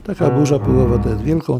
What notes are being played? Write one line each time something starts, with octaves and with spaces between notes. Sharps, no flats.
B2
C2 G#2